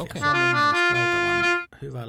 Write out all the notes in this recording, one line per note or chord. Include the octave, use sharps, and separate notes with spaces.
D4
F4
D4
F4
F4
F4